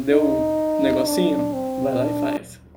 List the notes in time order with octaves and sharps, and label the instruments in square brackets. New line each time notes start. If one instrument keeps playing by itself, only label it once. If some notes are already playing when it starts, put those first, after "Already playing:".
[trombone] D#4
D4
C4
D4